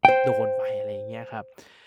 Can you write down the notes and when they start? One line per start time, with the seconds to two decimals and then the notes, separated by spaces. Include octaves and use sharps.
0.05 C5 G5